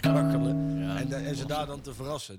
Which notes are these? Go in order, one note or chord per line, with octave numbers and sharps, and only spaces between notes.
D#3 C#4 E5